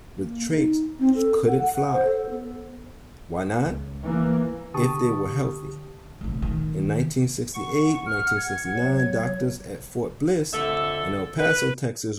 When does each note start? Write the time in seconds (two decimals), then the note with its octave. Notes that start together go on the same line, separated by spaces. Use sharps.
0.17 A#3
0.48 D#4
0.99 C4
1.15 A4
1.47 F#5
1.62 F#5
1.93 C5
2.05 A4
2.30 B3
3.65 C#2
4.03 E3 A#3
4.74 D3 G4 A5 C#6 D#6
6.21 F1 A#1
6.42 D#3
7.54 F#5 C#6
8.06 F#5 F6
8.37 G#6
8.76 F#3
10.51 F2 D3 A4 E5
11.37 B4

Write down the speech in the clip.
with traits couldn't fly. Why not? If they were healthy. In 1968 1969, doctors at Fort Bliss in El Paso, Texas,